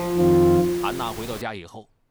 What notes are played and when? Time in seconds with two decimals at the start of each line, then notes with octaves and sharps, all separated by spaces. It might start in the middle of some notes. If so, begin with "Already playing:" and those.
Already playing: F3
0.16 F2 D#3 C4 F4